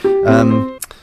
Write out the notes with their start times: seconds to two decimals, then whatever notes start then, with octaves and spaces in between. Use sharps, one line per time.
0.04 G4
0.28 C4
0.50 C5